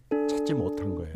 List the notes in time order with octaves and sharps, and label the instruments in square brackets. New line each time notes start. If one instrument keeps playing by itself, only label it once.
[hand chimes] D4 A4